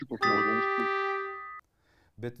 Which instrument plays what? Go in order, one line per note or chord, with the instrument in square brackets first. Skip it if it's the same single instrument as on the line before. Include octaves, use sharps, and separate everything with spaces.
[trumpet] G4 [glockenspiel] D#6 A6 B6